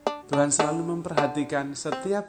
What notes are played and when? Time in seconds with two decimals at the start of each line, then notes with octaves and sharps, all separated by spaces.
0.07 D4
0.33 D4
0.59 D3 D4
1.17 D3 D4
1.92 C4